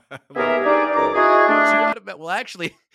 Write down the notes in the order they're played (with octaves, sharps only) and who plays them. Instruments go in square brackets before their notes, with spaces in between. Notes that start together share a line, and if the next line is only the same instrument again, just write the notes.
[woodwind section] D#2 B3 G4 G#4 A#4 E5
G3 D4 D#4 G#4 D5
C#2 F#2 A#5 D6
D#4 E4 F#4 G#4
A3 D4